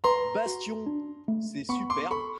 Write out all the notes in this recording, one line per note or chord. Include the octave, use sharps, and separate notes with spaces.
B4 A#5 C6
F#4
D4
A3
B3 B5 C#6
C6 D6
A4 B5 C#6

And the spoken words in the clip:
Bastion, c'est superbe.